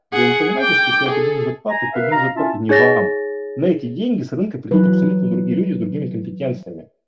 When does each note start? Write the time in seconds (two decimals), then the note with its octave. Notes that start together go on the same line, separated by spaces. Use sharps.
0.13 G#4 F#5
0.60 G5 D6
1.09 G#4 A4
1.69 G#5 A#5
1.93 A#4 B4 E5 F5
2.12 B2 F5 A#5
2.35 C#4 E4 F4 E5 A5
2.69 D#4 G#4 C#5 A6 A#6
4.71 E3 F#3 B4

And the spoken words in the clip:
Говорю, вы понимаете, что если я подниму зарплату, я подниму зарплату не вам. На эти деньги с рынка придут абсолютно другие люди с другими компетенциями.